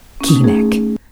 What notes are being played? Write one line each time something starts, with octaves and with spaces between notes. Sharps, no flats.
C#4
D#4
A3
G#4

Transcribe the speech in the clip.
kinek?